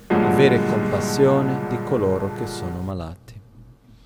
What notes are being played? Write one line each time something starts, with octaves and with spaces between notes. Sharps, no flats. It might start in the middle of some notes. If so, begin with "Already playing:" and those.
G2 A#2 D3 F3 F#3 G#3